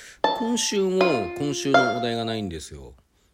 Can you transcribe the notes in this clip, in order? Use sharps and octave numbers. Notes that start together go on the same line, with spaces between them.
A5
F4
F5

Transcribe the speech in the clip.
今週も今週のお題がないんですよ。